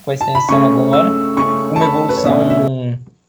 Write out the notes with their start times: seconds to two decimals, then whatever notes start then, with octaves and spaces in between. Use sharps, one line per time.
0.21 A5
0.35 B5
0.48 C#3 A3 C#4 C#6
0.93 E6
1.37 C#3 A3 C#4 C#6
1.76 A5
1.81 B5
2.09 B4
2.17 C#5
2.25 B2 A3 C#4 E5
2.50 E5